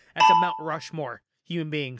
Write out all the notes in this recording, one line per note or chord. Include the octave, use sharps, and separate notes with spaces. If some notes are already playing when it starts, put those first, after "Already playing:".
A5 B5